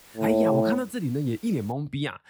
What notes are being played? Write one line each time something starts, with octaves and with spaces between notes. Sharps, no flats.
A2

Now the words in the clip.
哎呀，我看到这里呢，也一脸懵逼啊！